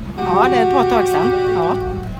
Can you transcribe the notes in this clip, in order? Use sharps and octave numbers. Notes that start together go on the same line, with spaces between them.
F#4 G4